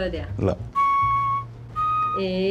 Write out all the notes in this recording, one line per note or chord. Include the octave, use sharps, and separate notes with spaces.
C#6
D#6